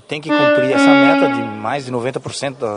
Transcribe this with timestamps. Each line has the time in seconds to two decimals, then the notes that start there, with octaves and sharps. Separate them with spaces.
0.30 D4
0.73 C#4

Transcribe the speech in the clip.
tem que cumprir essa meta de mais de 90%